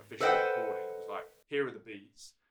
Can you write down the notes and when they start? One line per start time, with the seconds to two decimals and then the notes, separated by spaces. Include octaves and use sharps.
0.20 A4 B4 C5 D#5 F#5 G5